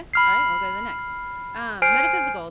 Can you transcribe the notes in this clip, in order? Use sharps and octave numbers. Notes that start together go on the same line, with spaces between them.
B5 F6 C7
C5 G#5 F6 C7 D7